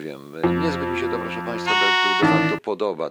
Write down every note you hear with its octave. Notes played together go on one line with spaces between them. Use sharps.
F2
F#4 A#5
A1 D#3 D4 A5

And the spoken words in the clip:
wiem. Niezbyt mi się to, proszę Państwa, de, facto podoba.